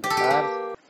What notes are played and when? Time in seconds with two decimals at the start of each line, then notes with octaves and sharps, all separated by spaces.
0.04 G4
0.10 A4
0.17 G4
0.24 B4
0.30 A#3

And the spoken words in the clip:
به فرض